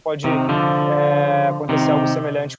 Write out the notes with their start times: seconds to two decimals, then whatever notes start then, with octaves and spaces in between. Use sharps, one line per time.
0.24 C3 D#3
0.49 D3 F3
1.69 C3 D#3